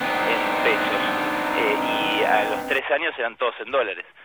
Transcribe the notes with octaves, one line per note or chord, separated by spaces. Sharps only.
B3 C4 D4 D#4